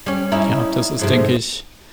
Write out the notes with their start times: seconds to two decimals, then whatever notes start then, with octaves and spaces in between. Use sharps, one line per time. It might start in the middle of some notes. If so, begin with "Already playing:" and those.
0.06 G3 C#4
0.32 C#4 D#4 E4
0.99 F2 G#2 C3